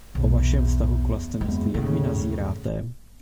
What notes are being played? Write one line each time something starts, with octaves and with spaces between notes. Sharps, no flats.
B1 E2
F#1 E2 G#3
D#2 A2 C#3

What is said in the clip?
o vašem vztahu k vlastenectví, jak vy nazíráte